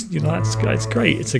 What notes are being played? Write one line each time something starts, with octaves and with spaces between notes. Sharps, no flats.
G#1 A2